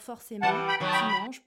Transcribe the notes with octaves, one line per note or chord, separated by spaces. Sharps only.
E3 G3 F#5 A5
G5 B5
D#3 F#3
A5
G5 B5
B5